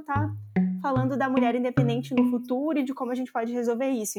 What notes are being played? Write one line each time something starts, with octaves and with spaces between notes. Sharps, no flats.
G#2
F#3
B2
B3
C#3
B3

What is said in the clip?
está falando da mulher independente no futuro e de como a gente pode resolver isso.